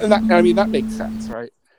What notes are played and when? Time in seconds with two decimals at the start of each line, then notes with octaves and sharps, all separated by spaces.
0.08 A3
0.23 A3
0.37 A3
0.66 A3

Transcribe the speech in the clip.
and that I mean that makes sense, right?